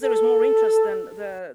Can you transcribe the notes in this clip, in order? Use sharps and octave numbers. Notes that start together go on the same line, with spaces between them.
A4